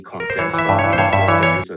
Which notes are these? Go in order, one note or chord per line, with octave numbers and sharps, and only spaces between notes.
A#4
C5
E3 C#5
E3 E5
G2
C#5
E3
C5
G2 C#5
G2 E5
E3 C#5
C#5